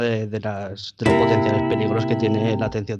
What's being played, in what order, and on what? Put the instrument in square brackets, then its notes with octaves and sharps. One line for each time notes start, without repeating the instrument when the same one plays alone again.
[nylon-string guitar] C3 A#3 [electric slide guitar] E4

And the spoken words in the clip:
de, de las, de los potenciales peligros que tiene la atención